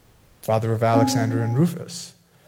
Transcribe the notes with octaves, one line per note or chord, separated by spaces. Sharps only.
C4 C#4 G#5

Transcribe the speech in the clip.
father of Alexander and Rufus.